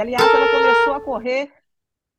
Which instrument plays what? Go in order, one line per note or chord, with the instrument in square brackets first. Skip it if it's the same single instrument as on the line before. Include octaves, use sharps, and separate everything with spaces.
[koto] A4 A5 [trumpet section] A#4